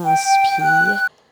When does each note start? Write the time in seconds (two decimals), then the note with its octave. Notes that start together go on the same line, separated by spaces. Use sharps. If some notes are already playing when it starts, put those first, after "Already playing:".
0.05 G5
0.62 F#6